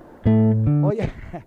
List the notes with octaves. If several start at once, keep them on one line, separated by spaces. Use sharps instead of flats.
A2 A3
D3